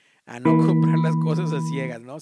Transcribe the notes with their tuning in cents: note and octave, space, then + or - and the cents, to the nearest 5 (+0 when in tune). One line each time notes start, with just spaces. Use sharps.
E3 -40 A#3 +0 B5 +0